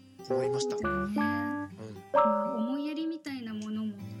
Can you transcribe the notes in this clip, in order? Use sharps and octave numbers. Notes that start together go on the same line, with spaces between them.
B3 G4 C5
G#4
D2 D3 F4 C#5 D6 F#6
D4 A5 D6 G#6
C#5 D5 A#5 D6 E6